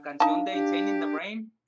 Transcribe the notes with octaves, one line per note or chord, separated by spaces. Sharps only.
D4 D#4 F5 A5
D4 G4